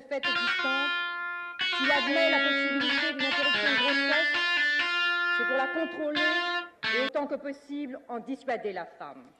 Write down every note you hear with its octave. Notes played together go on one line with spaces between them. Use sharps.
F4
F4
F#4
F4
F#4
F4
F#4
F4
C#4
B3
C#4
D4
D4
F4
F4
G#3
A3
B3
C#4
D4
F4
D4
F4
F4
A3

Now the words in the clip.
fait existante, s'il admet la possibilité d'une interruption de grossesse, c'est pour la contrôler et autant que possible en dissuader la femme.